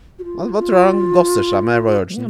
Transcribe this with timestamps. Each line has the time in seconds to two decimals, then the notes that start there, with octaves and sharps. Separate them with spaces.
0.19 F#4
0.24 F4
0.58 F4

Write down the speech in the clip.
Hva, hva tror du han gosser seg med Roy Hodgson?